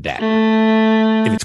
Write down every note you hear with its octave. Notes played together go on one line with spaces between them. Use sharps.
A3